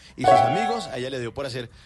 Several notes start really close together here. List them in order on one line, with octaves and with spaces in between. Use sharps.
F#5 C#5 E5 G5